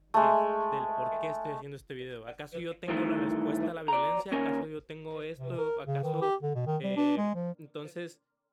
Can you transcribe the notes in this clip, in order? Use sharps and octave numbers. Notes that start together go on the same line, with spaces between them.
G#3 A3
G2 D#3 E3 G3 A3
D5 A#5
D#2 C#4 A#4 C#5 G#5
C3
A#4
C#3
D#3
G4
D3
B2
D#3
G3
D4
G#3
F3